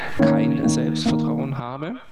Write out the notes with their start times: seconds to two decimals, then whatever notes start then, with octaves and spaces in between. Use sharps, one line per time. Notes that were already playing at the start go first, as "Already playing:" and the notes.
0.19 D#3 A#3 C#4 C#5
0.63 D#3 A#3
1.06 D#3 A#3